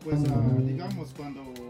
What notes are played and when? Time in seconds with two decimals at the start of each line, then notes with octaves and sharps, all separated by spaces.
0.12 D3
0.23 C3
0.35 A#2
0.46 C3